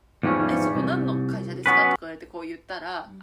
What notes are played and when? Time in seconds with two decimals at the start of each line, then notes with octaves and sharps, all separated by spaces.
0.23 E2 G#2 F3 G3 C#4
0.75 C2
1.66 F#3 B3 C#4 B4